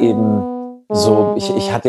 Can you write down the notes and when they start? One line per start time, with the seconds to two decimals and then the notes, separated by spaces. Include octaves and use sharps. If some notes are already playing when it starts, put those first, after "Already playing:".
Already playing: B3
0.91 G#3
1.38 G3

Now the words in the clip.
eben so, ich, ich hatte